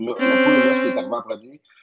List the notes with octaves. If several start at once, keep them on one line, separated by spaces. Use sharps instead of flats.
C4 C#4